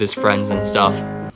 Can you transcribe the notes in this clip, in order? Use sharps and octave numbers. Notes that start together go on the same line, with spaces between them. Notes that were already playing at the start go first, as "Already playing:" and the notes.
C4
G#3
G#1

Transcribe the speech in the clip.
his friends and stuff,